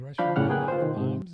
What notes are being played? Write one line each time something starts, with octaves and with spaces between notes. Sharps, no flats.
F3 D4 F5 B5 G6
F#2 A2 C#3 F#5 F6
A#3 G#4 B4 G5 G#5 F#6
F4 C5
D#3
G#2 C3